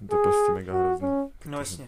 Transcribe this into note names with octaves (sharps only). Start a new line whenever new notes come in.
G#4
F#4
C#4